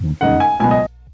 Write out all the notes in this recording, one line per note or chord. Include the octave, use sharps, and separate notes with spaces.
C#3 G#3 D#4 F#5
G#5
C#2 B2 F#3 B3 G#5
D#5